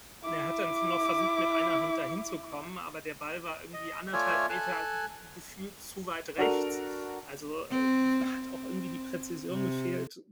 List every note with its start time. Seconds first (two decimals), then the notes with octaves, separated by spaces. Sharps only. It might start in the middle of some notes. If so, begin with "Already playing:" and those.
0.23 E4 D6
3.73 D#5
4.13 A3 F4 C#5 D5 E5 G#5
4.50 A4 G#5 F#6
6.38 D4 F#4 A4 A#4 F7
7.70 C4
8.29 C4
9.51 C3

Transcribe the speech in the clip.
er hat dann noch versucht, mit einer Hand dahin zu kommen, aber der Ball war irgendwie anderthalb Meter gefühlt zu weit rechts. Also äh, hat auch irgendwie die Präzision gefehlt.